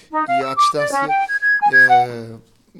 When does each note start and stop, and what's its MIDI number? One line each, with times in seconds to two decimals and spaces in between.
0.11 0.24 63
0.27 0.40 77
0.42 0.51 88
0.57 0.69 86
0.77 0.91 74
0.91 1.06 61
1.09 1.24 79
1.28 1.36 92
1.40 1.59 92
1.60 1.69 80
1.72 1.86 92
1.89 2.02 78